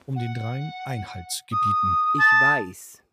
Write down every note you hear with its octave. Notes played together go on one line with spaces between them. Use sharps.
F#5
D#6
A5